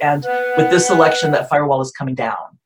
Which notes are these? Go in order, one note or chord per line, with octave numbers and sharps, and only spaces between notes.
B4 F#5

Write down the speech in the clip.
And with this election, that firewall is coming down.